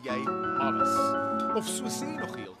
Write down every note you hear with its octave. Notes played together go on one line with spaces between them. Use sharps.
A2 C#6
F#3 E6
E4 F#6
E6
A2 F#6
C#4 E6
C#4 C#6
C#4 F#6
A2
A3
F#3
B2
F#3
B2 A6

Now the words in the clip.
jy mal is. Of so sê nog die hele